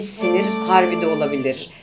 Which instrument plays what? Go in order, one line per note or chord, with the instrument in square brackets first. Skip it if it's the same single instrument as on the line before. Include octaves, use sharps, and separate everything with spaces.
[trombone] A3 [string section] D5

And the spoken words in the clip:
sinir harbi de olabilir.